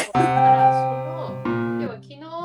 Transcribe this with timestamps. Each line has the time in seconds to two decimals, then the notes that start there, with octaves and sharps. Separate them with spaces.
0.14 C3 F#5
0.36 G5
0.58 G5
1.45 A#2